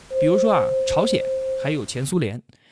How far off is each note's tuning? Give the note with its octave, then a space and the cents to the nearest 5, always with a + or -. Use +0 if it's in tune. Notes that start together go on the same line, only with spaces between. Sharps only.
C5 +10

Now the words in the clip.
比如说啊，朝鲜还有前苏联，